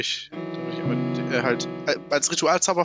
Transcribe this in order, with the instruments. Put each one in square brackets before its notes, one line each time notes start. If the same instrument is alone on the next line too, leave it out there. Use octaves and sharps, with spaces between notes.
[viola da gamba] D#3 E3 F#3
[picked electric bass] C#3 B3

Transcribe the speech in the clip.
ich Da würde ich einmal äh, halt. Äh, als Ritualzauber